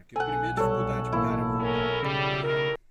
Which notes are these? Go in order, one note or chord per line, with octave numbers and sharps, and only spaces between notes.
B1 A4 F#5 G#5
C2 G3 A4 C#5
A1 A#3 E4
A2 C#4 A#4
C#3 G3
D#3 G3 A#4